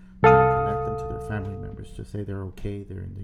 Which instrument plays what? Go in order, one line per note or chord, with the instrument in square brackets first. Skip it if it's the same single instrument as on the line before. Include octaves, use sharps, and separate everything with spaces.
[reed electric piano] C2 A4 F5 D#6